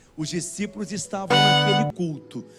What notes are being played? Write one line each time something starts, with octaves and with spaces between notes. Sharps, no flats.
D3 B3 F#5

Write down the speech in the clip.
Os discípulos estavam naquele culto